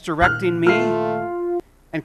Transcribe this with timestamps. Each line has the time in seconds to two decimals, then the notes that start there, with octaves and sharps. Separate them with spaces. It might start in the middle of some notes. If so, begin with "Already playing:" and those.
0.21 A#2 D#3 F6 F#6
0.67 A3 F4 F6 C7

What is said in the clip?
directing me and